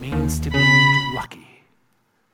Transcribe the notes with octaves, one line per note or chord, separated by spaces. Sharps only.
D#2
C#3 B5